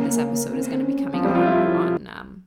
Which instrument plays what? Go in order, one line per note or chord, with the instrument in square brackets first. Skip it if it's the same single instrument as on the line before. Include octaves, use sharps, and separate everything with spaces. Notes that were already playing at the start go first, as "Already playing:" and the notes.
Already playing: [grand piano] C#3 [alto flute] A#3
[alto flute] C4
C4
C#4
[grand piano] F3 [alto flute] C4
[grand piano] G3
F4
E4